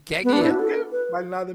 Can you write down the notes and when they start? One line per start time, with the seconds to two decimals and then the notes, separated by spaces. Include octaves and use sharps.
0.24 B3
0.33 D4
0.42 E4
0.50 F#4
0.59 A4
0.92 B4